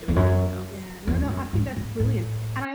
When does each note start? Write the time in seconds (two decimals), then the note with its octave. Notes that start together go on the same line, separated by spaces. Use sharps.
0.08 E2
0.16 F#2
1.07 E2
1.22 G#2
1.30 F#2
1.53 G#2
1.76 A2
2.00 A2